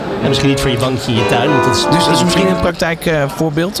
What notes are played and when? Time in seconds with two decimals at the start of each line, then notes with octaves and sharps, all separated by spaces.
0.20 C#3
1.14 G#2 G4 B4
1.47 C3 F4 B4 D#6
1.82 E3 D4
2.26 F3 A3 C#4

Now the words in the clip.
en misschien niet voor je bankje in je tuin. Want dat is dus dat is misschien een praktijkvoorbeeld.